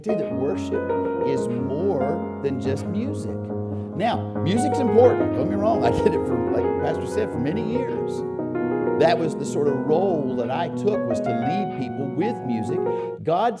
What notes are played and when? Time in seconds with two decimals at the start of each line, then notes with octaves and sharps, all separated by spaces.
0.09 G#3 D#5
0.31 F#2
0.52 F#2
0.73 F3 B4
0.89 A#4
0.94 F#2
1.05 A#4
1.16 F3
1.21 A#4
1.37 G#3
1.58 F#2
1.80 F#2
2.01 G#3 F5
2.22 G#3
2.44 F#2
2.65 G#2
2.85 G#3
3.07 G#2
3.28 G#2
3.50 G#2
3.71 G#2
3.93 G#3
4.13 G#2
4.35 G#2
4.56 G#2 F#5
4.72 A#4
4.77 G#3
4.87 G#4
4.98 G#2
5.04 F4
5.20 F2 D#4
5.41 F2
5.62 F2
5.74 G#4
5.83 F2 A#4
5.99 A#4
6.05 F2
6.15 G#4
6.26 F2
6.31 F4
6.47 F#2 F#4
6.58 A#4
6.64 F#3 G#4
6.79 B4
6.90 F#3
7.11 F#2 B4
7.33 D#3
7.54 F#3
7.75 B2 A#4
7.96 F#3 G#4
8.18 F#3 F#4
8.39 B2 D#4
8.55 F4
8.60 B2
8.71 G#4
8.82 F#3
8.87 A#4
9.03 B2
9.24 G#3
9.45 B2
9.66 B2 B4
9.88 G#3
10.09 B2
10.30 B2
10.52 B2
10.73 B2
10.94 B2 C#5
11.10 G#3 D#5
11.26 F5
11.37 B2 F#5
11.58 F#3
11.79 A#2
12.01 F#3
12.22 F#3 G#5
12.43 A#2
12.64 F#3 F#4
12.77 G#4
12.85 F3 A#4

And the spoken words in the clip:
tell you that worship is more than just music. Now, music's important. Don't get me wrong. I did it for, like Pastor said, for many years. That was the sort of role that I took was to lead people with music. God